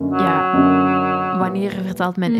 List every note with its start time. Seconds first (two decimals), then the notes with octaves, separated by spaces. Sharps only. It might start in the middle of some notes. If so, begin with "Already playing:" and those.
Already playing: F#1 F#2 D3 A#3 C#4
0.08 F#3
0.53 F#1 F#2 D3 A#3 C#4
1.41 A#2 G3 B3 E4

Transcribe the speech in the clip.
ja, wanneer vertelt mijn Mhm.